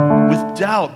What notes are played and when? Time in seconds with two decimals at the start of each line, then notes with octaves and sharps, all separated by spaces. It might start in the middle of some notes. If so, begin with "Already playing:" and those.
Already playing: D3
0.10 A3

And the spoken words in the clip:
with doubt.